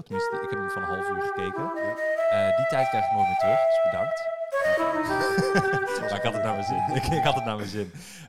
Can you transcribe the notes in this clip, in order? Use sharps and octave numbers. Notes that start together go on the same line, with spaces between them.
A#4
G4
E4
D#5
D#5
E5
G5
G5
E5
C#5
D#5
E4
D#4
G4
B4
D#5
D#5
E5
G5
G#5
G5
G#5
G5
E5
G5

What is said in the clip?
Tenminste, ik heb hem van een half uur gekeken. Ja. Die tijd krijg ik nooit meer terug, dus bedankt. Graag gedaan. Maar ik had het naar mijn zin. ik, ik had het naar mijn zin.